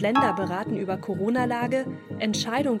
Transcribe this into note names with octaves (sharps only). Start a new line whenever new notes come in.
G#5 A5 C#6 E6 G#6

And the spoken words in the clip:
Länder beraten über Corona-Lage, Entscheidung